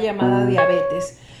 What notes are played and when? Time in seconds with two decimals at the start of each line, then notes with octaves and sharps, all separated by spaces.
0.21 B2
0.58 C#5